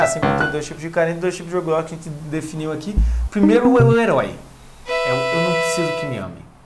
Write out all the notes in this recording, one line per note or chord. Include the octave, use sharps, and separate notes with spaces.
E5
C#2
F#6
A#1
D#4
C4
C3
B4 E5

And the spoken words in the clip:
Assim como tem dois tipos de carente, dois tipos de orgulhosos que a gente definiu aqui. Primeiro é o herói. É o eu não preciso que me amem,